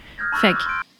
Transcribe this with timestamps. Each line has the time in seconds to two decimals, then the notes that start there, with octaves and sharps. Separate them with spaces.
0.18 D#6 F6 G6 G#6 A#6
0.32 A5 B5 C#6 E6 F#6 A6
0.53 D6 F6
0.66 C6 G6 D7